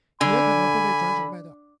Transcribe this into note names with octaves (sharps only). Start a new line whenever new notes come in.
D3 G#5 B5